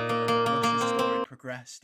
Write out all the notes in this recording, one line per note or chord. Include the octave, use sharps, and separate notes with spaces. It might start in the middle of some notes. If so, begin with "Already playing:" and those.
Already playing: A#2 D#4
A#3
A#3
A#3
A#3
C4
C4